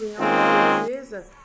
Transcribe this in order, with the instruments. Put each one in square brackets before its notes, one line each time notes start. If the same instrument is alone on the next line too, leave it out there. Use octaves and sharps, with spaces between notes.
[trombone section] D#3 G#3 A#3 C4 C#4 F4